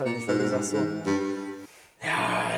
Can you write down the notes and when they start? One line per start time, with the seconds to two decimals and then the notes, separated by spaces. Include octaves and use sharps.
0.05 A#2
0.28 G#2
0.39 G#2
0.50 G2
0.72 G#2
1.06 G2